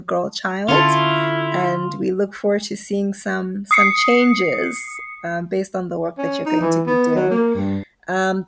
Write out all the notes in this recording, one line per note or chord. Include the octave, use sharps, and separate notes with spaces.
D3 C#4 E4 F4 A4
D#6 C7 C#7
C#4
D#4
E3
B3
F#3
A#3
G2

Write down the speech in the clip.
girl child. And we look forward to seeing some some changes um, based on the work that you're going to be doing. Um,